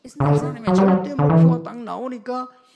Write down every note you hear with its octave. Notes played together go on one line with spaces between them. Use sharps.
C#3
D3
F#3
G3
F#3
D3
E3